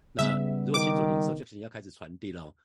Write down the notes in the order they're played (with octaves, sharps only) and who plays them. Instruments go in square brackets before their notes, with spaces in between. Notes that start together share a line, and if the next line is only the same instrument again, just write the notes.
[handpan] C#3 B3 [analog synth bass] G3 [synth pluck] E5
[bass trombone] D#3 [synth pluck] D6